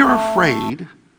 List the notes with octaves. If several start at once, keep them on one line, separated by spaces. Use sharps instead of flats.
A3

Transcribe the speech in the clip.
are afraid